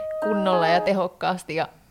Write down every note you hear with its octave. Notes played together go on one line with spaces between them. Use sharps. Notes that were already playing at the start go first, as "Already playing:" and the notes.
Already playing: D#5
D#4
G#4